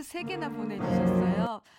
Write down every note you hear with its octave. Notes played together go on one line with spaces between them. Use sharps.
D3 A#3
C2 F#2 D#3 F3 F#3 A#3